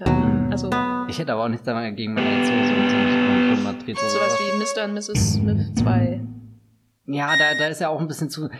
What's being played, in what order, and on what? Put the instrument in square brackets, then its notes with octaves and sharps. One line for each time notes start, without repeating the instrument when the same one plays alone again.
[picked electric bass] D#2 B2 [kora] F#3
[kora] B3
[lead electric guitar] B3 G4
[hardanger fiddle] C#5 C#6
[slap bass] F2 G#2 D3 D#3
A1 A2 A#3 B3
[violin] A#6